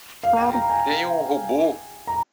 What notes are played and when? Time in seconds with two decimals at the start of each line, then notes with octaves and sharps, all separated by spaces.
0.23 F5
0.38 G5
0.53 A#5
0.70 G#5
2.07 A#5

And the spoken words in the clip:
Claro. Tem um robô,